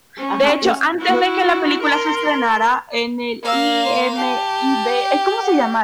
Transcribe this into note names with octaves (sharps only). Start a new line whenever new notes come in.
C#4
E4 F#4
A#4 C6
A#3 A#4 F5
C6
G4 A5
G5
F#5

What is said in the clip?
Ajá, de hecho, antes de que la película se estrenara, en el IMIB, ¿eh, ¿cómo se llama?